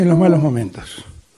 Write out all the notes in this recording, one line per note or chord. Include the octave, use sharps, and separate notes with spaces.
E4
D#4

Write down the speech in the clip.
en los malos momentos.